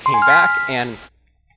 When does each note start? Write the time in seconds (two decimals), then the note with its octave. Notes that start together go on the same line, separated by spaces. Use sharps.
0.06 C6
0.14 G#5
0.22 F6
0.30 B6